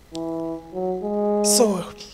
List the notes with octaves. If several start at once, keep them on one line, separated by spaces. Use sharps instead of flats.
E3
F#3
G#3